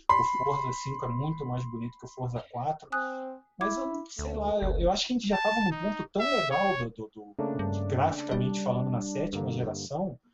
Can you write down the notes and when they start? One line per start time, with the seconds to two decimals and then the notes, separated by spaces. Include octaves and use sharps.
0.09 B5 C6
2.92 C4 G#5 D#6 F#6
3.61 E4 D6 G#6
4.19 D2 A3
4.62 F#1 C#2
5.33 A5
5.71 D#4
6.20 E5
6.51 C#5
7.39 C#3 A3 A#3 D4
7.59 G2
8.31 G3 D4
9.33 G2 D3 A#3